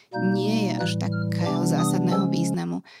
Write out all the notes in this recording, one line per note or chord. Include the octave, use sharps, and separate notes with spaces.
B2 G3 A#3 D#4 G6
A2 E3 G3 F#6
F6
C3 E3 G3 B3 D4 D6
D#6
C#3 F3 G#3 C#4 E6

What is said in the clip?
nie je až takého zásadného významu,